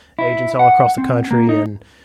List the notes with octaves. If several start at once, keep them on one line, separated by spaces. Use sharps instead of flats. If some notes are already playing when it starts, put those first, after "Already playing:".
E4
F#5
C4
A#3
D#4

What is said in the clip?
agents all across the country and